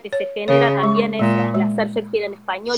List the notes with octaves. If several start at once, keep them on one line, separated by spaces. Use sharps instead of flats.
C#5
C#3 C#5
G#3
A#2 G#3
G#3